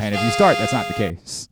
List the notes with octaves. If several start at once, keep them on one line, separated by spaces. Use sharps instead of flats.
G#4 F5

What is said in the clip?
bullpen, if you start, that's not the case.